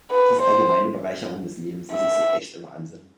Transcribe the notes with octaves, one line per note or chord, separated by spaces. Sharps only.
B4
C5
E5